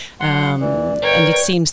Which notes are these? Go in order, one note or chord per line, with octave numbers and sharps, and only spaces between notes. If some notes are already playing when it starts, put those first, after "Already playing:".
F#3 F#5 C6
E3 D5
A#4 B4 C#5 G5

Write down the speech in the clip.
um, and it seems